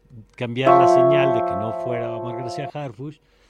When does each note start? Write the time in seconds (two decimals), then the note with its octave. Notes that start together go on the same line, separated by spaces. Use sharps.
0.66 F3 C#5 E5 G5